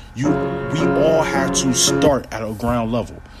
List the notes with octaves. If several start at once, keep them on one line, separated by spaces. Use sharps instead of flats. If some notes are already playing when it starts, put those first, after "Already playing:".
F#2 C#3 F3
F#2 C#3 F3
F#2 C#3 F3
C#3 F3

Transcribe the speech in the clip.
You we all have to start at a ground level.